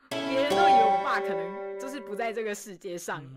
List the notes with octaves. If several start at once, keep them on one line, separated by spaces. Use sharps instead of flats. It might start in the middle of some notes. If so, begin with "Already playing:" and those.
C#4 E4 A4
G3 C#5 G5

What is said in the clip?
别人都以为我爸可能就是不在这个世界上。